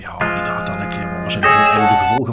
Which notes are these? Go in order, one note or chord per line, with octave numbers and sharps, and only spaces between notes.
F3 G#3 F4
G#4 C#5 D#5 G5 E6
F#5 A5